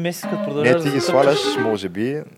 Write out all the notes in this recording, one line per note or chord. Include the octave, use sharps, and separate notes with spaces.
G#3 D5
D5
D#5
B4
G4
G#4
F4
C5
F4
G4 B4
G4 G#4
D4 G#4
D#4 G4